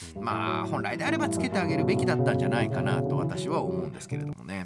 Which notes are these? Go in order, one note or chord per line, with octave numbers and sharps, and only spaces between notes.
G2
A2
F#3
F#3
G3
E3
A2
G2
F#2
G2
C#3
B2
A2
B2
C#3
B2
G2
A2
C#3
B2
C#3
D3
E3
F#3
G3
F#3
D3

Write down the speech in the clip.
まあ本来であればつけてあげるべきだったんじゃないかなと私は思うんですけれどもね。